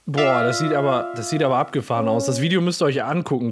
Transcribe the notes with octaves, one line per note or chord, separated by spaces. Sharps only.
F4 D5 E5 F5
C#4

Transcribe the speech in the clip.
Boah, das sieht aber, das sieht aber abgefahren aus. Das Video müsst ihr euch angucken.